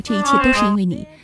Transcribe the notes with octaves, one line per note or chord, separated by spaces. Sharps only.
D4
C#4
C4
G#3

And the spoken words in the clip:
这一切都是因为你